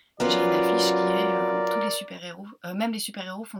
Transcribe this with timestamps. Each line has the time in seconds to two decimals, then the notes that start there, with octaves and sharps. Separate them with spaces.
0.20 F#3 B3 C#4 F4 A#4 D5